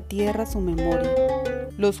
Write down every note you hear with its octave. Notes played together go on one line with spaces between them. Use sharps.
D4
C#4
C4
B3
C4
C4
C#4
B3